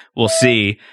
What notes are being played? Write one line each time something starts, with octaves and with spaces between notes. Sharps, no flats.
E5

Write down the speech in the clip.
We'll see.